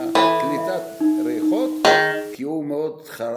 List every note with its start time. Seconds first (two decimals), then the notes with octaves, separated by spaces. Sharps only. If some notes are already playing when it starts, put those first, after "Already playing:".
Already playing: E4
0.15 E3 A4
0.58 E5
1.01 D#4
1.42 D#4
1.85 D#3 G#4